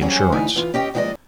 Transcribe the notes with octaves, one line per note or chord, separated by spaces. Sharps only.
F#3 G3 C#4 G#4 C5
D2 D3 E3 D#4 E4 G#5
E3 F4
C#4 G4 D#5 F#5 G5
D#2 F3 G#3 F#4 D5 D#5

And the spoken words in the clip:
insurance.